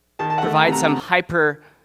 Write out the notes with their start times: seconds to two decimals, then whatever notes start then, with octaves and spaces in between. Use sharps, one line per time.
0.19 D#3 A5
0.30 A5
0.38 F#5
0.43 A3
0.55 A#5
0.67 C3
0.72 A#5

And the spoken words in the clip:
provide some hyper